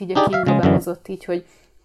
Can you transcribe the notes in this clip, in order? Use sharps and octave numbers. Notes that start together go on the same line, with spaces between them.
D4 D#4 G4 G#4 D5
E5 F5
C#3 G#3
F#2 D3 E3